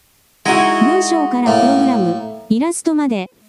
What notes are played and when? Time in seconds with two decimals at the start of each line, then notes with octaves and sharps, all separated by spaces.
0.46 G#3 D#4 E4 F#4 F#5 A#5
1.46 A2 A#3